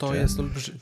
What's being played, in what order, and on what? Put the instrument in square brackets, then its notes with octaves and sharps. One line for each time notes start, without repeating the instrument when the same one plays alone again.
[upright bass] G3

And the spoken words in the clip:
To jest olbrzy...